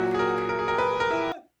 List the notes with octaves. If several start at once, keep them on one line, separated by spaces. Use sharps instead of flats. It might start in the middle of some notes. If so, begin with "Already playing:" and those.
Already playing: A#2 F#3 F#4
G#4
A#4
A#4
G#4
A#4
B4
A#4
E4